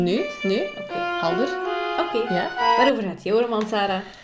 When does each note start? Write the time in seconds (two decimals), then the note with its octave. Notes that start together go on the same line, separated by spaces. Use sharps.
0.16 D5
0.90 F4
1.27 F#4
1.62 F4 G#4
2.26 F#5
2.59 A#3 B5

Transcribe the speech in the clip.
Nee, nee. Oké. Helder. Oké. Ja. Waarover gaat jouw roman, Sarah?